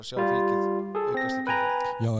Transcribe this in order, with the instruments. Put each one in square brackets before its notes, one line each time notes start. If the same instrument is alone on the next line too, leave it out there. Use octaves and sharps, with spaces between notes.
[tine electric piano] G3 F4
G#4 A4
C4 A#6
B4 G5 G#5 A#5